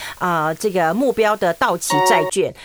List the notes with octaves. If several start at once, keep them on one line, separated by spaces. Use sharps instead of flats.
F#3 C#5 A#5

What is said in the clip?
啊、这个目标的到期债券。